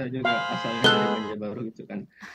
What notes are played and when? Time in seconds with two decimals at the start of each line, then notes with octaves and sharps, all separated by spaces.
0.25 G#4 C5 F5 B5
0.84 G#3 B3 A4 F#6 G7